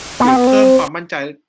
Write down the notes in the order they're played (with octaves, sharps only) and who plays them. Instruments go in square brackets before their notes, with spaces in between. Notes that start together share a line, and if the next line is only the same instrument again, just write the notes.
[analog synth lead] B3
C4
B3
C4